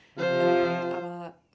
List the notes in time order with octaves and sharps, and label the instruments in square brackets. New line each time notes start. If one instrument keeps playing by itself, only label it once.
[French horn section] C3 F3 [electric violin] F4 C5